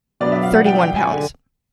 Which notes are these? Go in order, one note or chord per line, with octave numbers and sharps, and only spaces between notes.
B2 F#3 B3 D4 D5
E5
F5
F#5
G5
G5
G#5
D3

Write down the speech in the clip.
31 pounds